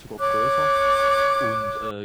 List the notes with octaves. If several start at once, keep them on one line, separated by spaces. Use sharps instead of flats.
C#5 D6 F#6